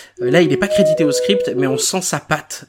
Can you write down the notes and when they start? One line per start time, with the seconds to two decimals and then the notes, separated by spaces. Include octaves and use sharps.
0.18 F#4
0.42 F#4
0.68 D#5
0.96 B4
1.53 F#4
1.67 A4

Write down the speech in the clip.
Euh, là, il est pas crédité au script, mais on sent sa patte.